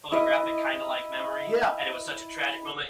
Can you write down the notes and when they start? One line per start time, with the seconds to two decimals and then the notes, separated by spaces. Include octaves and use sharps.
0.12 E4 D#5